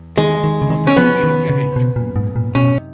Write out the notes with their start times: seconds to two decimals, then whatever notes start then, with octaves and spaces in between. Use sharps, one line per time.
0.18 D#3 G#3
0.44 D#3
0.62 C#3
0.70 D#3
0.87 C#4
0.96 F3 B3
1.24 D#3
1.50 C#3
1.76 B2
1.96 A#2
2.16 G#2
2.36 A#2
2.55 B2 C#4